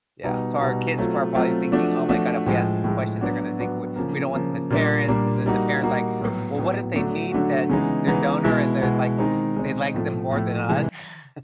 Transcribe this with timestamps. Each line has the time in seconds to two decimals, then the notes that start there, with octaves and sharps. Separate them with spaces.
0.23 B2 G3 B3 D#4
0.60 B2 G3 B3 D#4
0.98 F#3 A3 C4 F4
1.35 F#3 A3 C4 F4
1.72 F3 A3 D4 F#4
2.09 F3 A3 D4 F#4
2.46 A2 F3 G#3
2.84 A2 F3 G#3
3.21 F#3 B3 D4 F#4
3.59 F#3 B3 D4 F#4
3.96 C#3 F3 A#3
4.33 C#3 F3 A#3
4.70 A#2 G3 A#3 D4
5.08 A#2 G3 A#3 D4
5.46 G3 A#3 D#4 F#4
5.83 G3 A#3 D#4 F#4
6.20 A2 F#3 B3
6.58 A2 F#3 B3
6.94 D3 F#3 A3 D4 F#4
7.32 D3 F#3 A3 D4 F#4
7.69 C#3 E3 G#3 B3 D#4
8.07 C#3 E3 G#3 B3 D#4
8.44 B2 G#3 B3 E4
8.82 B2 G#3 B3 E4
9.18 D#3 G#3 C4 D#4
9.57 D#3 G#3 C4 D#4
9.94 A2 F3 A3
10.31 A2 F3 A3
10.69 C3 E3 G#3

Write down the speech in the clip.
Yeah. So our kids are probably thinking, oh my God, if we ask this question, they're going to think we, we don't want them as parents. And then the parents like, well, what if they meet that their donor and they're like, they like them more than us?